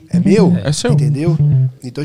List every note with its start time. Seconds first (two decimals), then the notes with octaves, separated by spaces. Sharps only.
0.14 F3
0.25 G3
0.38 F3
0.89 D3
1.27 D#3
1.39 D3
1.52 C3